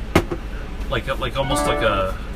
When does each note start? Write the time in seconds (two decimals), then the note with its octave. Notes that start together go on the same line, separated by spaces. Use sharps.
1.43 F#5
1.50 D4
1.58 E4
1.65 A4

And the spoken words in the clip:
like, a, like almost like a